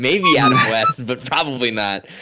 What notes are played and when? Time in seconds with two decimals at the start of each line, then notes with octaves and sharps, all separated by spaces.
0.23 C#6
0.42 D#6
0.53 D6
0.83 E6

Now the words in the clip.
Maybe adam west but probably not.